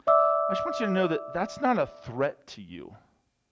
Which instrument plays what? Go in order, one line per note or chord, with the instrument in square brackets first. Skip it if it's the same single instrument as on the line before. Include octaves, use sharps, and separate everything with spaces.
[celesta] D5 E5 D6 E6